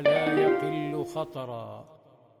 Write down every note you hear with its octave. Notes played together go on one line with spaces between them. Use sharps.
D5
F#5
D#4
G4
F4